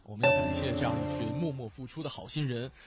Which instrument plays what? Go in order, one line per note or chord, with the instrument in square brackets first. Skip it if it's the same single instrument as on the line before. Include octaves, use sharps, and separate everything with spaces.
[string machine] F2 C#3 C4 [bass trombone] D4 [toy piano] C#5 [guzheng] A5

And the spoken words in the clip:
我们要感谢这样一群默默付出的好心人。